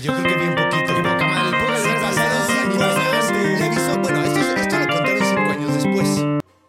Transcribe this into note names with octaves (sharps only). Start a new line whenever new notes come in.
C4
F3 C5 D#5
C4
F3 A#4 D5
C4 C5 D#5
F3 C5 D#5
C4 A#4 D5
D#3 C5 D#5
A#3 C5 D#5
D#3 C5 D#5
A#3 A#4 D5
D#3 C5 D#5
A#3
D#3 A#4 D5
A#3
A#3 C5 D#5
G3
D#3 D5 F5
D#3 C5 D#5
A#3 A#4 D5
G3 F4
D#3 D#4
D#3 F4
C4 F4
G3
D3 F4
D3
G4
C4 F4
G3 D#4 G4
D3 F4 G#4
D3 D5 F5
C4 C5 D#5
G3 A#4 D5
D3 G#4 C5
D3
C4
G3
D3
D3